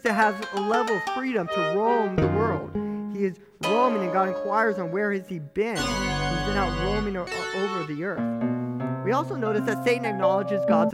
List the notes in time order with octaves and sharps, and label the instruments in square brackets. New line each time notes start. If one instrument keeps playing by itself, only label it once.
[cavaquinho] F5
C#5
C5
G#4
A4
D#5
G4
[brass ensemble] G4 A#4 D#5
G#3 G4
[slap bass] F#2 D#3 [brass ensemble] F4
[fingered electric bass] G#3
[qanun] G#3 D4 [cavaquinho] F4 D#5 B5 [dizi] C#5
[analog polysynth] G1 B3 C#5 F#5 C6 F#6
F#4 A4
[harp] A#2
B2
C3
F5
C4
G#5
D5
A3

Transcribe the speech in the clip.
to have a level of freedom to roam the world. He is roaming, and God inquires on where has he been. He's been out roaming over the earth. We also notice that Satan acknowledges God's